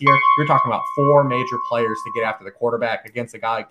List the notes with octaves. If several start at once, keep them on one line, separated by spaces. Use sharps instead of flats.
C6 C#6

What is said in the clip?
year. You're talking about four major players to get after the quarterback against a guy like